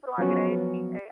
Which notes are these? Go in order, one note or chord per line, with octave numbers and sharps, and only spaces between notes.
F3 F#3 B3 C#4 F#4